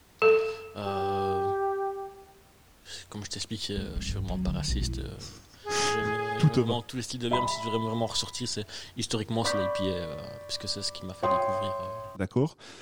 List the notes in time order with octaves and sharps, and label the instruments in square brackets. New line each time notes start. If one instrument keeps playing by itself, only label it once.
[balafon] A4
[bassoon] G4
[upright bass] D4
G3
G2
F#3
D3
B1
E4
[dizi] G#4
[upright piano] E5 B5
[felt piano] D5 B5 C#6 G6 B6
C#5 E5 G5 C6 D#6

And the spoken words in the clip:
Euh, comme je t'explique, je suis vraiment pas raciste. J'aime vraiment tous les styles de bière, mais si je devrais vraiment ressortir, c'est historiquement c'est l'IPA, euh, puisque c'est ce qui m'a fait découvrir D'accord.